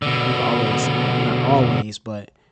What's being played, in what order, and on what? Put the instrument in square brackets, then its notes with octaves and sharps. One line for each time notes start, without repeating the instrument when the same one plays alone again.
[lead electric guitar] B2 D3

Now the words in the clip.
we've always, well, not always, but